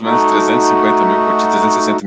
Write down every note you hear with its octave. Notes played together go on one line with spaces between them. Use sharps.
A3 D#4 F#4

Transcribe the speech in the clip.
ou menos 350 mil cotistas, 360